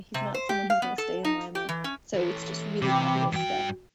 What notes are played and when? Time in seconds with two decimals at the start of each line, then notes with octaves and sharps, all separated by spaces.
0.14 C3
0.34 C5
0.49 G4
0.70 F5
0.82 B3
0.98 A4
1.24 D#4
1.55 G4
1.69 E3
1.84 C#4
2.15 E3 A4 C#5
2.82 C3 G5 B5 D6
3.33 G2 F#4 G5